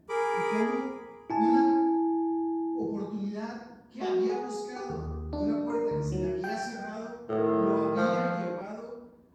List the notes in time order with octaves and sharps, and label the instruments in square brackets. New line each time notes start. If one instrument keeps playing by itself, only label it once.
[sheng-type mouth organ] G#4 A#4 B5 D6
[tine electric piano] E4 G#5 A5
[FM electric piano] F#4
G#4
G4
D#2
D4
A#4
D2
F#3
G5
[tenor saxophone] A2 [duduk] D#3
[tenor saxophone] F3